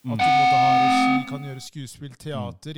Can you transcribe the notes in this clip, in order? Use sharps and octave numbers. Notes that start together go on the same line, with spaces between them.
C4 F#5